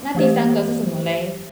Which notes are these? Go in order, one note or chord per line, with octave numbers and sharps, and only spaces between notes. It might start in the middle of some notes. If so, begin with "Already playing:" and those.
E3 A3 G4 C5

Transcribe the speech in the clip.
那第三个是什么嘞？